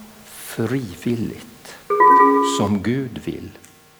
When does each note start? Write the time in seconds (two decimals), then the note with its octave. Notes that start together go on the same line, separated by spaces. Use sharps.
1.90 G#4
2.00 F4
2.10 C#4
2.20 G#4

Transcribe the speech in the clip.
frivilligt, som Gud vill.